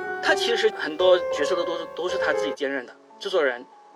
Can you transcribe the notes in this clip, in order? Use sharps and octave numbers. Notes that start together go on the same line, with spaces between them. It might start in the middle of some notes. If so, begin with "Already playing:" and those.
Already playing: F#4 G#4
G4
C5
C5
C#5
C5
A4
G#4